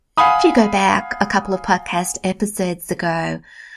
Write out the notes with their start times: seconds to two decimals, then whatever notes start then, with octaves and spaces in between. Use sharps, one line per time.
0.17 F5 F#5 G#5 B5 D#6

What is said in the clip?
If you go back a couple of podcast episodes ago,